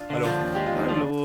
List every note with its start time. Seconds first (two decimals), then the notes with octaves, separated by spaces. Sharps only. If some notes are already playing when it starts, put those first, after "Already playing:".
Already playing: D4 F4
0.10 D3
0.25 F3 D4 F4
0.41 D#2
0.55 G#3 G4
0.66 F4
0.72 D#2 D#4
0.88 F3 D4